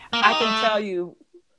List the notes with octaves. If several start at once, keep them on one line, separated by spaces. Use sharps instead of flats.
A#3
G4
D#4
A3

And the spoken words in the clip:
I can tell you